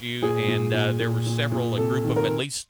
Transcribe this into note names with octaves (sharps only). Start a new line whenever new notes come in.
A#2 G#4
A#2
A#2
A#2
A#2
A#2
C3 A4
D#3
A#4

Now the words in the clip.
you, and uh, there were several, a group of at least